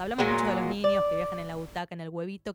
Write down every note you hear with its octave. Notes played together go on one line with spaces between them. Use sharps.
A#2 F#3 G#3 A#3
D5